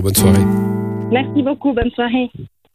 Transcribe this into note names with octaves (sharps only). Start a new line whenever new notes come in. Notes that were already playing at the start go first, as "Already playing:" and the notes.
A2 G3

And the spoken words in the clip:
Bonne soirée. Merci beaucoup. Bonne soirée.